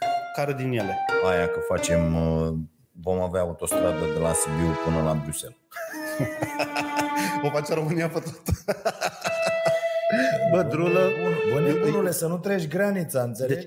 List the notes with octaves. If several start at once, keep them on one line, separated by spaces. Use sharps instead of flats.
F5
G5
A#4
D4
D#4 A#4
E4 G#4 B4 A5
D#4
D4
E5
A4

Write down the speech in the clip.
Care din ele? Aia că facem, uh, vom avea autostradă de la Sibiu până la Bruxelles. O face România pe tot. Bă, drulă. Bun, bă, nebunule, să nu treci granița, înțelegi?